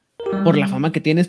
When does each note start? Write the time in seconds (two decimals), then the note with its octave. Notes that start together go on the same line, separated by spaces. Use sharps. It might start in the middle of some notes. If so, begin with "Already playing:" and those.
0.20 A#4
0.26 G4
0.33 G3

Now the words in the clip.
por la fama que tienes,